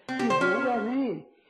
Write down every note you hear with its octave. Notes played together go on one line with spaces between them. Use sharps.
C4
G4
C5
C#4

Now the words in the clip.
ये होगा नहीं।